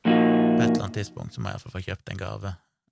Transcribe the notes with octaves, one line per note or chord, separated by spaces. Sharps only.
A#2 F3 A#3 D#4 F#4